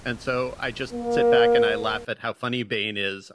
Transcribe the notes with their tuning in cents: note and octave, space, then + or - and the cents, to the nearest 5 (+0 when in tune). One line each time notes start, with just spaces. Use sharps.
A#3 +25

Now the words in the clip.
And so I just sit back and I laugh at how funny Bane is.